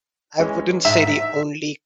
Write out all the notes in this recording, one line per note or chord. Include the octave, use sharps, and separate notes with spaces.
E3 G#3 C#4
G#2 E5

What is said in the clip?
I wouldn't say the only